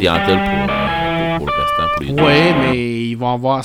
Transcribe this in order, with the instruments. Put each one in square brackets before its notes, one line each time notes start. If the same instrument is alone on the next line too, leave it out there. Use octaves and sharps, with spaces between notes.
[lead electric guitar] G3
G#3 D5
E3 G#5
D5
E3 C4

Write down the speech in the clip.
clientèle pour, euh, pour, pour le restant, pour les deux. Crois, mais ils vont avoir.